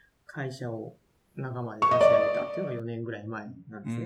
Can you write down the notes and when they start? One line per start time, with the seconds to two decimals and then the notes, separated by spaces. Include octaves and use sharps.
1.82 C#6
1.91 D#5
2.01 D5